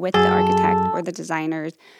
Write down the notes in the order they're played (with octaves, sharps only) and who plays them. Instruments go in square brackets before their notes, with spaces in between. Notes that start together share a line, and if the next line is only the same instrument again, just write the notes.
[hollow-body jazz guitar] F#2 [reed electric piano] G#4 [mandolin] A4